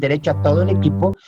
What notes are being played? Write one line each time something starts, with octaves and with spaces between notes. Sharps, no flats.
G2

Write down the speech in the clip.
derecho a todo el equipo